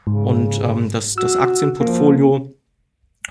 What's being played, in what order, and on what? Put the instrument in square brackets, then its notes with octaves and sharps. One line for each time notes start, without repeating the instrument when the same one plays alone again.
[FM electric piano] G#2 [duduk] C#3
[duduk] F#4 [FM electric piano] E6
[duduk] F3 [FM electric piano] A#3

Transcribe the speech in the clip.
und ähm, das, das Aktienportfolio,